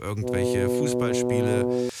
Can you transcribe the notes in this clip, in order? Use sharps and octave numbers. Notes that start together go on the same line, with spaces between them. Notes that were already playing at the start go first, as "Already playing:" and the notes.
B2